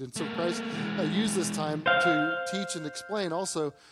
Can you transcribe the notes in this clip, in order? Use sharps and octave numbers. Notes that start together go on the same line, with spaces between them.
A3 A#3
E3 G#3
C5 F5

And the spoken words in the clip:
And so Christ uh, used this time to teach and explain also